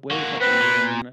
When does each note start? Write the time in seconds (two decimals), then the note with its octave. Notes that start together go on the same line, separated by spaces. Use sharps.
0.11 A#3 F#4
0.41 B3 C4 B4
0.61 A#2